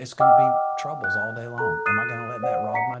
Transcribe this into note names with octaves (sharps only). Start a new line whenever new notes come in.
D#5 F#5 G5 D6 E6 F6
F#6
A4 A#5 F#6
D#6 F#6 A6 C7 D#7
C5 D5 F#5
F#5 A#5 B6 C#7